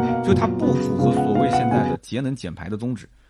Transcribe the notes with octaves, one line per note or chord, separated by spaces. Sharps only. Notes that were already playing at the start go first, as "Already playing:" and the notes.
Already playing: B2 A#3 F#5
F5
A#2 F#3 B3
C#3 F#3 B3
C#3 F3 G#3 B3 F5
F#5
C#3 F3 B3 F5
F#5
C#3 F#3 B3 G#5